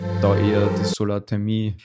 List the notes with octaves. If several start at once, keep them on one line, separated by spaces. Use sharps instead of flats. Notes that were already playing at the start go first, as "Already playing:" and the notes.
Already playing: G2 F3 A4 C5
G4 A#4
G3 A4 C5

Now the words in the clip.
da eher die Solarthermie.